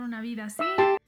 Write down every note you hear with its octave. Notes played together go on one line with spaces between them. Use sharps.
E5 E6
G4 A5 C6